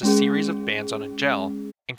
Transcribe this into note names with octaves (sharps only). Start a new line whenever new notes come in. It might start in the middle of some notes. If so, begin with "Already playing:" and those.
G#3 C#4 G#4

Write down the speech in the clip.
a series of bands on a gel and